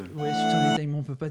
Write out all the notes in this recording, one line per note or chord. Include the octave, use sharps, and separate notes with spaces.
E3 A3 D4 F#5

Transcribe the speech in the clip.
Euh, ouais, ce sont des détails, mais on peut pas.